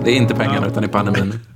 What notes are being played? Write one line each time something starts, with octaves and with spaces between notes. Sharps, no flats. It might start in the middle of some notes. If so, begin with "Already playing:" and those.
Already playing: A#2 G#3 C#4
A#2 G#3 B3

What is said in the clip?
Det är inte pengarna utan det är pandemin.